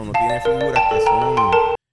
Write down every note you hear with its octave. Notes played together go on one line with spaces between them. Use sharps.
F5 A5
D5
A#4
D5
G5 A5
A4
G5 A#5
A4
G5 C6
A#4 A5